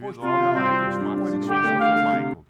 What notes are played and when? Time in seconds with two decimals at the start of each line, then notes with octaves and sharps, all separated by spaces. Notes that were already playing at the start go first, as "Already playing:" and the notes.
0.22 C3 F4
0.38 C3
0.54 G3 C4
0.71 F4
0.86 G3
1.01 D4
1.17 D4
1.33 D4
1.49 D3 G4
1.64 A3
1.80 D3 F5
1.96 D3
2.12 C3